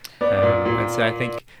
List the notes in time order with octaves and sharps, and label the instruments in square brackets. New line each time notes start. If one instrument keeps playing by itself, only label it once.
[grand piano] B3 [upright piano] D5
[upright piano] D5
[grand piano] A#2
A#2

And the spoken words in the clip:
Um, and so I think